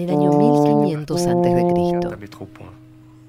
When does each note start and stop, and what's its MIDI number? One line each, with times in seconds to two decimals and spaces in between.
0.10 0.87 50
1.13 2.13 53